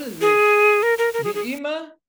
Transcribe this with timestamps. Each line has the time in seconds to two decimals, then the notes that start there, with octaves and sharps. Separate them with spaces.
0.21 G#4
0.83 A#4
0.98 A#4
1.14 A#4
1.24 G#4
1.35 G#4